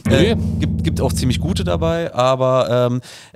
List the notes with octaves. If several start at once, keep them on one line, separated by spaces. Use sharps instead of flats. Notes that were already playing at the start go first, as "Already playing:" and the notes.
B1 E2 G2 A3